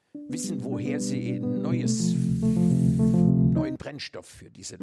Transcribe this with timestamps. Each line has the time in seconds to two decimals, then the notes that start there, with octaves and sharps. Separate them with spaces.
0.15 D4
0.30 B3
0.44 G3
0.58 B2
0.72 D4
0.86 B3
1.00 G3
1.15 B2
1.28 D4
1.43 B3
1.57 G3
1.71 B2
1.85 A3
2.00 F3
2.14 C3
2.28 D2
2.43 A3
2.56 F3
2.71 C3
2.86 D2
2.99 A3
3.14 F3
3.27 C3
3.42 D2
3.56 D#4